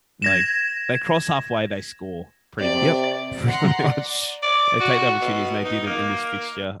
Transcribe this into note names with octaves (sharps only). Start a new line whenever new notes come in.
G#6 A#6 E7
C3 D5
F#5 A#5 C6
D5
D5
F#4
B2
D#4
A#3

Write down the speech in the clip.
Mm. Like they cross halfway, they score pretty much. Yep. pretty much. they take the opportunities and they did in, in this fixture.